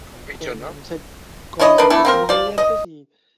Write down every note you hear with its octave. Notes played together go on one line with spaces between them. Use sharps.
D4 E4 C#5 D#5
D4 A#4 B4
A3 B3 D4 E4
A#3 C4 A#4
F3 D5
D#5